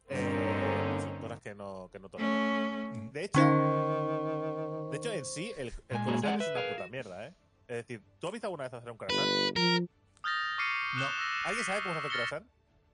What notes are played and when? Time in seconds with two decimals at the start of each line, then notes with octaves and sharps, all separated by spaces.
0.10 G2 D3 A#3 C4 C#4 D#4
2.17 A3 C#4
3.34 D3 D#3 C#4 D#4 C5 C#6
5.91 A#2 G#3 G#5
6.08 A#3 F#4 G#4
6.23 G#3 G#4 D5 F#5
6.40 B4 E5
6.55 G#4 A#4 F5
6.78 F#4
9.10 G1 B4
9.56 F3 A#4
10.24 D#6 F6 G6 A6 A#6
10.58 C#6 D6 F6 C7 C#7 D#7
10.96 D#6 F#6 E7 G7
11.18 D6 E6 A#6
11.59 B6
12.10 F6 A6 A#6 C#7 G7